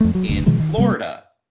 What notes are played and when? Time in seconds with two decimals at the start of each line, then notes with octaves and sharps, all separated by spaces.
0.01 F2 A3
0.15 F#3
0.29 F#1 D2
0.46 B2 D#3 F3 G#3
0.60 D#3
0.78 C3 G3 A#3